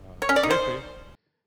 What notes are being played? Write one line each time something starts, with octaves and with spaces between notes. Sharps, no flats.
C#5
C#4
D5
D#4
C5